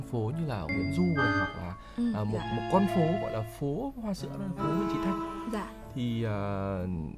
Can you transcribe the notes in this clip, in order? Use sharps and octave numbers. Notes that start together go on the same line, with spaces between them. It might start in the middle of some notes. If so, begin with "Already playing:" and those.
F#2 C#4 C7
D4 G#4 G6
A2 F4 F5 G#5
E5
C#3
G#3 E4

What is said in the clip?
phố như là Nguyễn Du này hoặc là Ừ, à, một dạ. một con phố gọi là phố hoa sữa đó là phố Nguyễn Chí Thanh Dạ. thì ờ,